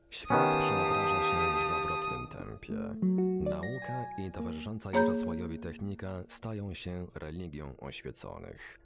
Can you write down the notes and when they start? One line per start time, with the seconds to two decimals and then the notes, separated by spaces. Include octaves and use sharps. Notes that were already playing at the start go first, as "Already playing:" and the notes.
0.30 D#3 B3 C#4 G4 F5 A5 D#6
2.71 A3
3.02 F#3
3.18 F#4
3.46 D5
3.63 A#6
3.82 G#5
4.39 A#3
4.93 A#3 G#4 C#5 A#5 B5 G6